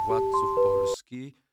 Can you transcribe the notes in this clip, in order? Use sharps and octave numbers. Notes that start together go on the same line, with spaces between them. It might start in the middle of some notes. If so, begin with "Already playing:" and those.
Already playing: A5
G4
C6
B4